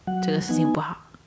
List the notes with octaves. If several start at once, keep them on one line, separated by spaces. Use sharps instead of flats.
F#3 F#5
B3 D#4 G#5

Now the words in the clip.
这个事情不好，